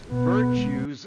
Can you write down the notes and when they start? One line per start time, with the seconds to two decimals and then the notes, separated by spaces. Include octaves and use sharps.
0.12 B2 B3
0.58 G#3